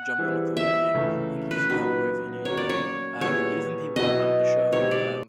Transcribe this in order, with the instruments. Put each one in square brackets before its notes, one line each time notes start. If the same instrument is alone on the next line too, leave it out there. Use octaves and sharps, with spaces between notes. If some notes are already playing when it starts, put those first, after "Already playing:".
Already playing: [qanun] F#5
[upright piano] E3 G3 C4 E4 G#4
[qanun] E5
[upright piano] C#2 C#3 E3 A3
[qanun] B4
[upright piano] A#2 F#3 B3 D#4 F#4 [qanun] B4
[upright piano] F#3 A#3 C#4 [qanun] C#5
[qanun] D5
C#5
[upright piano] A#2 G3 B3 E4 G#4 [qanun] C#5
[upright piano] B2 F#3 B3 E4 [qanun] D#5
[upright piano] B2 G#3 C4 D#4 G4 [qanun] C#5
[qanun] D5